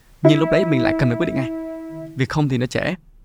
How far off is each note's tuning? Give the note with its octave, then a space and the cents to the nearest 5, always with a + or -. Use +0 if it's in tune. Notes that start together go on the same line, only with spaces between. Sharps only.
E4 -30